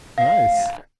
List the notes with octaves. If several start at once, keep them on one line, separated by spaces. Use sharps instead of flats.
F5